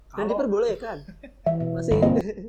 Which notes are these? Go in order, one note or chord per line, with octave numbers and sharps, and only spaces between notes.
E3 E5
B2
G1
A#3 C4 F4 D#5